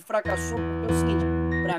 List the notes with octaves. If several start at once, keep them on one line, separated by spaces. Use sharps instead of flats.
E2 A#6
E2
E2
E3
A#6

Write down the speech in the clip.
fracassou porque é o seguinte, para